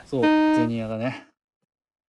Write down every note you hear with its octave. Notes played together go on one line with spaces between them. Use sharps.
D#4